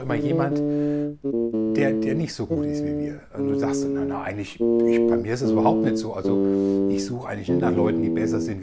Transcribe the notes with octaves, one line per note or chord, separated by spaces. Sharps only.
D3
D3
E3
D3
C#3
A#2
A2
E3
D3
C#3
A#2
A2
G2
F2
F2
F2
E2